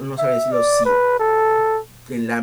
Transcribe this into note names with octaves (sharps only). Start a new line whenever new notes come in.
E5
D5
B4
A4